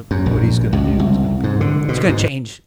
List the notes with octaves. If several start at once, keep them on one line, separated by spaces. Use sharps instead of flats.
F#2
A#1
C#2
C2
G#2
D3
B2
G#2